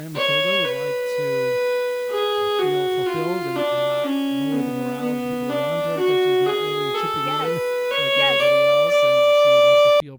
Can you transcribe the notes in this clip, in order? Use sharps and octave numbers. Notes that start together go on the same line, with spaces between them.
C#5
B4
G#4
F#4
F4
D4
C#4
B3
B3
D4
F#4
G#4
A4
B4
C#5
D5
D5